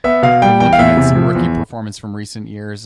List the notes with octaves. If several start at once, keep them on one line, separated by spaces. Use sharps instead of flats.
B3 E5
B2 F5
G3 G5
E2 G5
F5
E2 E5
C3
F3
E2